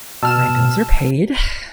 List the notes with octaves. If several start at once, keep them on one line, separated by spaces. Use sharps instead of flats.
B2 A5 E6 F6 E7